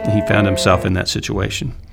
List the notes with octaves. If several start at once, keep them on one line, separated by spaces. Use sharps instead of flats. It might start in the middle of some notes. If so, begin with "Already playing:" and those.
Already playing: C#3 A3
F#3 C5
A#2